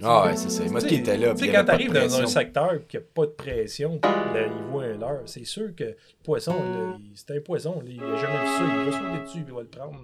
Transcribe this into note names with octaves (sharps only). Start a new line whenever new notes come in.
F#3 A3 B3 A4
E3 G3 G#3 F4 F#4
F#3
C#4 G#4 E5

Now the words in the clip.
Ah, ouais, c'est ça. Moi, ce qui Tu sais, était là, Tu sais, quand t'arrives dans un secteur et qu'il n'y a pas de pression, là, il voit un leurre. C'est sûr que le poisson, c'est un poisson. là, il n'a jamais vu ça. Il va sauter dessus, il va le prendre.